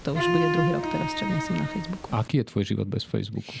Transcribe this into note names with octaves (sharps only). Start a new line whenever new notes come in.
F4
D#4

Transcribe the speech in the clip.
To už bude druhý rok teraz, čo nie som na Facebooku. Aký je tvoj život bez Facebooku?